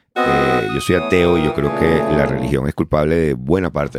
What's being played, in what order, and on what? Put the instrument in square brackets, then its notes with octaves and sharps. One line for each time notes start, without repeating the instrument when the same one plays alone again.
[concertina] B3 C4 D#5 [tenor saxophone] F#4
[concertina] D#6
[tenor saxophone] E3 [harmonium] A3 B3 C#5
[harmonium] A#2 A#4 G5
[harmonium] A#2 C#3 A3 [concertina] G#4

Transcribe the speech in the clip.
eh, yo soy ateo y yo creo que la religión es culpable de buena parte